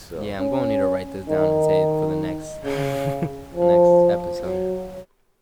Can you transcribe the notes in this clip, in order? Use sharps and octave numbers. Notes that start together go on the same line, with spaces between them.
C#4
D#3
C#3
F3
F#3